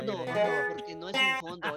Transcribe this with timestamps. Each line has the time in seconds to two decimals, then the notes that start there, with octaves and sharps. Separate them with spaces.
0.27 B3
0.35 G#3
0.44 B3
1.14 C4